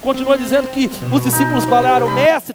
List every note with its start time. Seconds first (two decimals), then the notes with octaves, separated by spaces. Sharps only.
0.14 C4
1.02 B2
1.32 D#4
1.68 C3
2.06 G3 B5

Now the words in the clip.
continua dizendo que os discípulos falaram: Mestre,